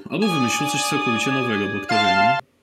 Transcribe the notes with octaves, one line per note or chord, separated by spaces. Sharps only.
D5 G#5 D#6
F5 A5 C6 F6